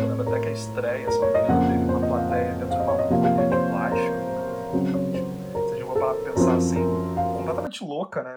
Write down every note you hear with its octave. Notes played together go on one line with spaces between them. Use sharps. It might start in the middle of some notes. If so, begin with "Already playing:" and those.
Already playing: A2 A3 C4 C#5
A#4
A#4
C#5
D#5
F2 C#3 F3 A#3 F#5
C5
D#5
F5
F5
F5
D#5
C#5
D#5
C3 F3 A#3 F5
F5
C#5
C5
A#4
C#3 F#3 C4
C#5
C5
A#4
A4
F#2 F3 C4 A#4
A#4
F5